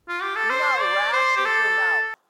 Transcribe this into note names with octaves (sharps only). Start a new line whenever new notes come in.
F4
G4
A4
C5
D5
C5
G4
A4